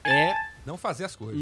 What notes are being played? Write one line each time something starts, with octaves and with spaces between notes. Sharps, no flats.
G#5 A5 A6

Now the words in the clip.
é Não fazer as coisas.